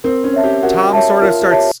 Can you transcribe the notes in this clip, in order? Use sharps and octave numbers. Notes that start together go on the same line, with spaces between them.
C4 A#4
C#4
C#5 E5 A5
G4
F#4 A#4
C#5 E5 A5
F4 A#4
G4
C#5 E5 A5